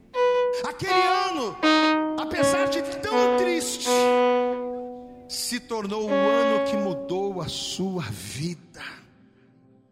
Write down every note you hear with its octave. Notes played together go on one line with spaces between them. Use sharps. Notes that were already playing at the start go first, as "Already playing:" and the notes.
B4
F#4
D#4
C#4
B3
B3
C#4